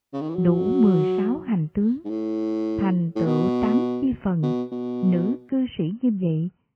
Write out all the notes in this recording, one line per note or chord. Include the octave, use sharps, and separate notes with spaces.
C#3
D#3
E3
F#3
G#2
A2
A2
B2
B2
B2